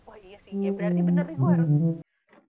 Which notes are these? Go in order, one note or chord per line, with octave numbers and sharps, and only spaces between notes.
G3
F3
C3
F3
E3
D3
E3